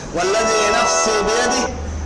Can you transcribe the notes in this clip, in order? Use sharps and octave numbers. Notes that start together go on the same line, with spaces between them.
E2 E3 D4 F#4 B4 E5